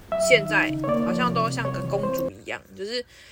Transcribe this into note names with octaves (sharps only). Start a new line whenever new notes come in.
F#3 E5
D#3
D#4
C#3
C#5
A#3 D5
F3
C3
C3
G3 C#5
E3
C4 C5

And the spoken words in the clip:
现在，好像都像个公主一样，就是，